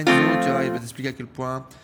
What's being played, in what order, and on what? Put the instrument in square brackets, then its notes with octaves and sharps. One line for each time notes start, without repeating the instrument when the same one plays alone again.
[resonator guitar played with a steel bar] F3 A3 C4 F4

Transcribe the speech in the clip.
Enzo, tu vois, il va t'expliquer à quel point